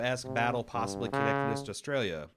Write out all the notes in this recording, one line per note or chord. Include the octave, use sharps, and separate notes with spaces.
C3
G2
C#3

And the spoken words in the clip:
esque battle possibly connecting us to Australia?